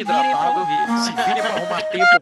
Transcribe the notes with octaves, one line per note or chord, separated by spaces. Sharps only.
G#5
A#3
F#5
D#5
F5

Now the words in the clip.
hidratado. Se virem para arrumar tempo